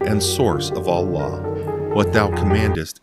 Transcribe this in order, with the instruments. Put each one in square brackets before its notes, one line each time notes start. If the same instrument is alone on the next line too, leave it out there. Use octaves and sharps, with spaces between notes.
[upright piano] F#2 G4
F#2
F#4
F#2
F4
D3
F#2 G4
D3
A4
D3
A#4
F#2
D#3 A4
D#3
G#4
D#3
A4
F2
F2 G#4
F2
G4